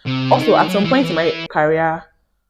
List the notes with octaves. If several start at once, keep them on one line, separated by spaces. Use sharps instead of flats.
C3
D#3
F#3
E3
F#3
E3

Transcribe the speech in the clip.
also at some point in my career,